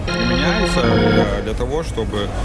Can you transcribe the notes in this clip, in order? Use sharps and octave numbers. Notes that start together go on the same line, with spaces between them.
F3 G#5 C6 F6 A#6
G#2 F3 A#3 A#4 F#5 G#6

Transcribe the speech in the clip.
применяются э, для того, чтобы